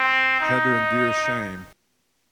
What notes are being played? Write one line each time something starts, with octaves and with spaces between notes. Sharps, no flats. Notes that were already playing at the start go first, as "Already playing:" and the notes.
Already playing: C4
D#4